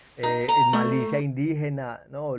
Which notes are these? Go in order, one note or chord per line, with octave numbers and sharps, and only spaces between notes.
D#4
A#5
A3